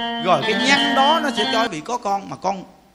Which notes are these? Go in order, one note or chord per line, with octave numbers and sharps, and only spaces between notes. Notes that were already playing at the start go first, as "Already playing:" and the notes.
Already playing: A#3
A3
G3
A3
G3
A#3
A#3
C4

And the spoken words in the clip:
Rồi cái nhân đó nó sẽ cho vị có con mà con